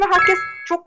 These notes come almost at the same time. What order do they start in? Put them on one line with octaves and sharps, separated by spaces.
G#6 E6 C#7 C7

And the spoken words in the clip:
ve herkes çok